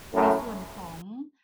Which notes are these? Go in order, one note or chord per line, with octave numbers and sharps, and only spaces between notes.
F#2 A2